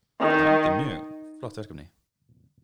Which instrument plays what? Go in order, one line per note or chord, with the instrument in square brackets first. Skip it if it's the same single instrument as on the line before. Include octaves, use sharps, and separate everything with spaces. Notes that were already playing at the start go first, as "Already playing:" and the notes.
[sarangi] D#3